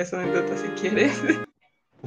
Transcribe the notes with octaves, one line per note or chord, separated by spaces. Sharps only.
D3 G3 D4 F4 A#4
G#4
A#2 G#3 C4 F4